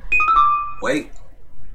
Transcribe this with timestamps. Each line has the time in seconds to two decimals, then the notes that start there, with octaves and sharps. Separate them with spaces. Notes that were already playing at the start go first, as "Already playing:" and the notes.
0.12 D#7
0.20 D#6
0.28 E6
0.36 D6